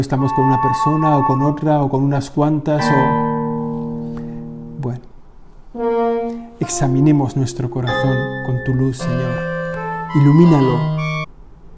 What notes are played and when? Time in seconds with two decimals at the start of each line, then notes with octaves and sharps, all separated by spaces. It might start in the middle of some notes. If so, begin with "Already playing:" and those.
0.17 A5 C#6
2.78 A#2 D#3 G5 A5 B5 G6
5.76 A#3
6.63 F4
7.87 C2 C4 G#4 A6
9.00 E2 C5 D5
9.75 A4
10.09 B5 C6
10.43 A2 G4
10.61 D#3
10.98 C#6 D6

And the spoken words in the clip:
estamos con una persona o con otra o con unas cuantas o... Bueno, examinemos nuestro corazón con tu luz, Señor. Ilumínalo.